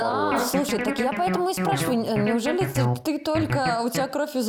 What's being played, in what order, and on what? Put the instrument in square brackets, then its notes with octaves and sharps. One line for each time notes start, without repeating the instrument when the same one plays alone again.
[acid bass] C#4
B3
F#3
G#3
B3
C#4
B3
G#3
F#3
F#3
E3
C#3
E3
C#3
B3
B3
C#3
B2
G#2
B2
E3
E3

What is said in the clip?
Да, слушай, так я поэтому и спрашиваю, неужели ты, ты только, у тебя кровь из